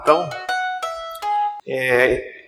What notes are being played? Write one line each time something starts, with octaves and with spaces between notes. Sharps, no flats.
D#5
F#4
F#5
E5
G#4